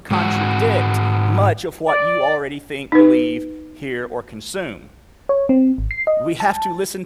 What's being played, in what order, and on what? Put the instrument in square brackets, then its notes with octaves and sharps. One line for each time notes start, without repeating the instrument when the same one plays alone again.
[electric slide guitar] G#2 G#3 F#4
[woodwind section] D5
[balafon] D#4 B4
[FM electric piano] C#5
C4
G#1
C7
D#5
A5